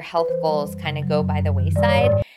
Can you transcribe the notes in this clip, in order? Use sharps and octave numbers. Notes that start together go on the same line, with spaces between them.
B4
E3 C5
G3
F#2
C#3
F#3
F#2
F#2
D#3
G3 D5
C#5
G#2
D5